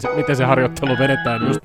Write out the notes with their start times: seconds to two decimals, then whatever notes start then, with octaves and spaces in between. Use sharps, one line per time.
0.04 B4 F#5 D#6
0.39 E3
0.87 F#5 G#5
1.27 E6
1.41 D#3 G#3 A#3 C5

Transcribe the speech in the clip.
se, miten se harjoittelu vedetään just